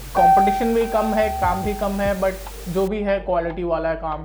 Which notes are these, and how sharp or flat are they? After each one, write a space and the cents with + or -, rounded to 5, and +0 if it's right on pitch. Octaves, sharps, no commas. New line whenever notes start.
G5 -25